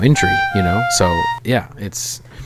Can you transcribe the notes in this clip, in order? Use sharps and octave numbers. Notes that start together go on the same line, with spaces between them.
G5
F5
A#5